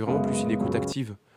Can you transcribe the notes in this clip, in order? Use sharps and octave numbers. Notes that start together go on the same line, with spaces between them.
F#2 C#3 G#3 B3 F5
C#2 C#3 F#3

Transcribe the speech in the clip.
vraiment plus une écoute active